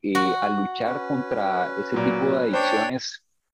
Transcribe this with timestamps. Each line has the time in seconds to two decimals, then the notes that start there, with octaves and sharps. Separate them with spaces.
0.15 F#4
0.86 C#4 B4
1.94 A#2 F#3
2.53 D4 C5 C#5 G5